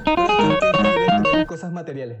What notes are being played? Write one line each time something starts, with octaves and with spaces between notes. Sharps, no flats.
D#4
F4
G#4
G#2 D#3 A#4
C#5
D#5
D#3 C#5
G#2
C#5
A#4
D#3 F5
G#2
C#5
D#4